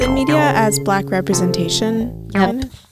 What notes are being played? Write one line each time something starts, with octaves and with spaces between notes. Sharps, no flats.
F#1 C3 A4 C6
C#3
C3 F3 A4
A1
G3